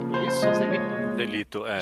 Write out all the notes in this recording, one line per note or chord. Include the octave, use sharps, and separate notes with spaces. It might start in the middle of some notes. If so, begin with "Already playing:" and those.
Already playing: C#3 F3 A#3
C5
C5
A#2 F3 G#3 D#5
C#5
A#2 G#3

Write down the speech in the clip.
é isso? Zelito? Delito, é.